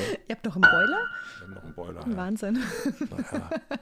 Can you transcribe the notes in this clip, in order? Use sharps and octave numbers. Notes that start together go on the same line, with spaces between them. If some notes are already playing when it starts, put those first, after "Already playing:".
F6 F#6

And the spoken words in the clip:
Ihr habt noch einen Boiler? Wir haben noch einen Boiler. Ja. Wahnsinn. Naja,